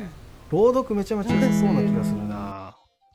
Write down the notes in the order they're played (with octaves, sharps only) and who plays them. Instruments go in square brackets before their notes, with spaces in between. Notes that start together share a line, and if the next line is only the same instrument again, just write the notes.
[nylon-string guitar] E3 [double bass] G#3